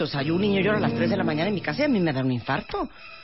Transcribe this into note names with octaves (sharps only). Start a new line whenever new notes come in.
A1 D#2 A2 D3 A#3